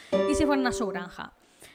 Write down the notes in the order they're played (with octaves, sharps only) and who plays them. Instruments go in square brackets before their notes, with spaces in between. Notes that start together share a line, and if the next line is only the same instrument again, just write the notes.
[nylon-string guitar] G3 D5